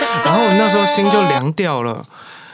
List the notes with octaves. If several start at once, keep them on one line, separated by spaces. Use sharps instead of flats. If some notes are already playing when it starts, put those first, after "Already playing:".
Already playing: A#3
E4
D4
C#4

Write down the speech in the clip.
然后我那时候心就凉掉了，